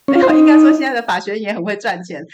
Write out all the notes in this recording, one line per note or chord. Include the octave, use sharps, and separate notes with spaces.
C#4
F4
C5
D#4